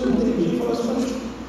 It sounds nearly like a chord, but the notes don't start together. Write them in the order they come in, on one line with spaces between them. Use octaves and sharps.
F#4 G4 F3 G#3 E4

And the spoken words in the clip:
não entendiam, falaram assim, mas,